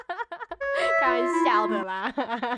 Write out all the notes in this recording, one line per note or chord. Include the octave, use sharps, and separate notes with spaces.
C#5
E5
F4
E4
F4
A3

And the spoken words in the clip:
开玩笑的啦，